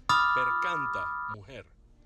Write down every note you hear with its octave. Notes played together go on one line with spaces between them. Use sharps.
B5 D6 D#6 F6 A6